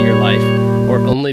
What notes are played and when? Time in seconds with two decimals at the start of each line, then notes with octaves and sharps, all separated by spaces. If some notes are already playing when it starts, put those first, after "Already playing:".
Already playing: A#2 G3 C#5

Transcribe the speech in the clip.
your life, or only